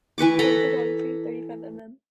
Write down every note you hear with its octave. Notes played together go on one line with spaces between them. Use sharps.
E3 B4 C#6 D6
A4 A#5 B5